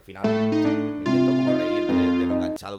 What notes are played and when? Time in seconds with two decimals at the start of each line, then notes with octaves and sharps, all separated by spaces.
0.24 A2 A3
0.52 D#4
0.65 D4
1.06 C3 F4
1.47 D#4
1.89 F2
2.30 D#4